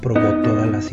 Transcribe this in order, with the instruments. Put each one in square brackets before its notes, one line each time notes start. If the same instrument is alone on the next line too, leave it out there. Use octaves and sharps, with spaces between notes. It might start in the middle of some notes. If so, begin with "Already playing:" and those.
[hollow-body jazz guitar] B3 [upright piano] D#4
[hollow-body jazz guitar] B2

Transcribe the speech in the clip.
probó todas las